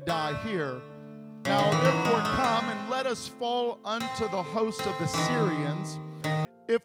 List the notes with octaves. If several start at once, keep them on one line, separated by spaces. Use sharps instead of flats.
A3
C#3
D#3
E3
F#3
G#3
A3
C4
C4
C4
D#3 E3
D#3